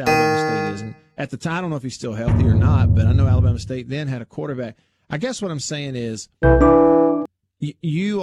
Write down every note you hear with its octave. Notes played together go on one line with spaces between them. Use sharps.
D#3
D1 G1 D#2
B1 C3 E3 G6
E3 D4 D6